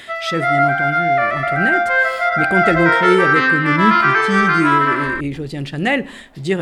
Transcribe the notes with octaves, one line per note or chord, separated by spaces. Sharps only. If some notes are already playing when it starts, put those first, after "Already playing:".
E5
E5
F5
F5
G5
F5
F5
D5
E5
F5
G5
F5
C5
E5
F5
F5
G5
F5
E5
C5
A#4
A4
G4
C4
D4
E4
F4
G4
A4
G4
F4
E4
C4
D4
C4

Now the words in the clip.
chef, bien entendu, euh, Antoinette. Mais quand elles l'ont créé avec Monique, Wittig et, et, Josiane Chanel, je veux dire,